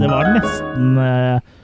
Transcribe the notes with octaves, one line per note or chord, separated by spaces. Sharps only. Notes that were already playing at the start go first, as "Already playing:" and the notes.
Already playing: D#2 D#3 G#3
D#5 D#6
G#6
F#5 F#6
D#3 G#3 C#5 C#6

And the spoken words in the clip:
Det var nesten uh,